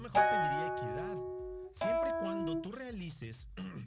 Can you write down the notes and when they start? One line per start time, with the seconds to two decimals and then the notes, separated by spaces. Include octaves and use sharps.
0.15 F#4 D#5 G#5
1.81 E4